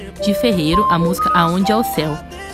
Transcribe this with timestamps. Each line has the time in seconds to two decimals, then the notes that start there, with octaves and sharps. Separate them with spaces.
0.19 D5
0.73 C6
1.00 B4
1.18 D#6
1.64 G5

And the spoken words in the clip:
de Ferreiro a música Aonde é o Céu,